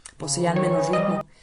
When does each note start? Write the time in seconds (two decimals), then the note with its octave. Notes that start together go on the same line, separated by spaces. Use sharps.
0.18 C#3
0.39 E3
0.44 D#3
0.56 C#5
0.68 E3
0.93 G3 D#5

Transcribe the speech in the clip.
poseían menos ritmo,